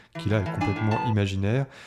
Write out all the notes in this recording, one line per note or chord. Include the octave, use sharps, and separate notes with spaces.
E3
A2
E3
D4 G#5
A2
B3 A5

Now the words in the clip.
qui là est complètement imaginaire,